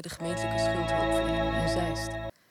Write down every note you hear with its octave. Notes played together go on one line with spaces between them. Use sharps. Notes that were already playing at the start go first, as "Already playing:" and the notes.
A1 E4 C#5 E5 G#5 A#6